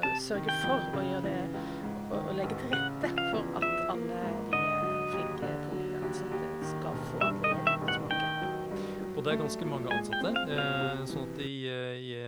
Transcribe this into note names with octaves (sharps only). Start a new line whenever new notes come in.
C3 A5
D#3
G5
F2
C#3
E3
C#2
G#2
D#3
A1
C#3 F#5
F3
F5
E2
F3 E5
A#3
G#2
D3 D#5
F#3
D#2
D3
F#3
D#2
D#2
D#3
E1
G2 E5
D#5
D#3
E5
A1
F#5
D#3 G5
F#3
G2
F#3
A3
A#2
G#3 G#5
G5
C4
F5
B2
F5
C3
E3